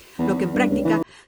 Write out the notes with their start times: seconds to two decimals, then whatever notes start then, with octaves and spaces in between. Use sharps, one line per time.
0.19 E2
0.36 E2
0.54 G2
0.69 C#2
0.85 E3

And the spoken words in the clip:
lo que en práctica